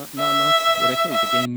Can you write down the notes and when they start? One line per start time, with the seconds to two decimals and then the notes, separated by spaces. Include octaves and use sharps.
0.19 E5
1.13 E5